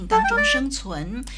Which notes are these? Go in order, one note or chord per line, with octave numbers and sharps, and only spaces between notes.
A4
A5
G5
A#4
D5